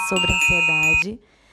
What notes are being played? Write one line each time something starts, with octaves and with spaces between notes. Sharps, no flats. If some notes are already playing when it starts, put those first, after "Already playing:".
Already playing: A#5 C#6 E6 G6 D#7
F7
E7
D#7
D#7